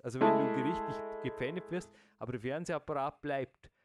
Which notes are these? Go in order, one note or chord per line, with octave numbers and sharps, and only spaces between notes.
G#3 A3 E4 G#4 A4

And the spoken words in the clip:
Also wenn du gerichtlich gepfändet wirst, aber der Fernsehapparat bleibt.